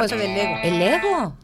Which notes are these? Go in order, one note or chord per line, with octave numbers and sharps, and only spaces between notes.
A2
A2
A3
A3
A3
A3
A3